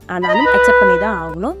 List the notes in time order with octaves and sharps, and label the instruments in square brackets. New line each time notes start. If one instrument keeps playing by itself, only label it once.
[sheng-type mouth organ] B5
D#5
A#5
B5
B4